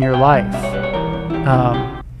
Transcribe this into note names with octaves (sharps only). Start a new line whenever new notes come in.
E5
B2 G5
G3
B2 E5
C#5
G3 B4
C#5
E3 A#4
E2
E4
E2 G4
C#3 E4
B2 G4